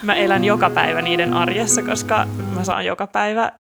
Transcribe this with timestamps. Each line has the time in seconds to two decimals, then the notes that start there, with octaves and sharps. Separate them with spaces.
0.12 F4
0.35 B2
0.58 G#3
0.80 B3
1.02 F4
1.26 B2
1.48 G#3
1.71 B3
1.94 G#2
2.16 G#2
2.39 G3